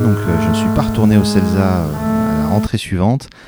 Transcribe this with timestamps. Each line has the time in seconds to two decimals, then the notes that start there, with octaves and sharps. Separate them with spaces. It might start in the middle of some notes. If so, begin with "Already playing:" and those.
Already playing: G#2
0.25 A3
1.09 G#3
1.95 A3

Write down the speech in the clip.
Donc euh, je ne suis pas retourné au CELSA à la rentrée suivante.